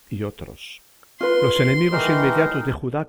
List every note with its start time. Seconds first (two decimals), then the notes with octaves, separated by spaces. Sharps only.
1.21 F4 B4 C6
1.92 D#3 E3 G#3 D#4 A#4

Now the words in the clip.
y otros. Los enemigos inmediatos de Judá